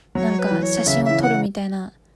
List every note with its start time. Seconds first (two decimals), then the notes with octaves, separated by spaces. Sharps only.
0.15 F#3 C#5
0.39 B4
0.51 E3
0.63 C#5
0.86 C#3 E5
1.05 E5
1.10 E3
1.22 F#5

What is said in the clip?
なんか写真を撮るみたいな